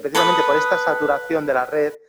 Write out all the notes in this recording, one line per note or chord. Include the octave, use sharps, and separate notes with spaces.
A4 B4 B5 D#6